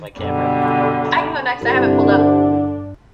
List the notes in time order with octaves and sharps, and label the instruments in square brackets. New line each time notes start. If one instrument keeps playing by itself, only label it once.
[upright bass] F#2 [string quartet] B2 D3 G3
[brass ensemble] C2 [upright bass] G2 [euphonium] D3 [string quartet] D4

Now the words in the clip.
my camera. I can go next. I have it pulled up.